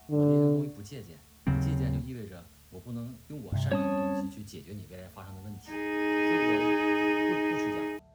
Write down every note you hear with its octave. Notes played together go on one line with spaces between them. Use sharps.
D3
D#2 C#3 F#3 C4
G2 C3
G3 C4 C#4 C#5 A5 D#6
D#4 G#4